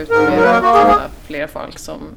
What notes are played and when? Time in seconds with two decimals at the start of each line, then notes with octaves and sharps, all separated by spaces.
0.11 G#2 A#4
0.27 F#3
0.36 A#4
0.43 A#3 B4
0.51 A#4
0.61 A#3 F#4
0.74 G#4
0.78 G#2
0.87 G#4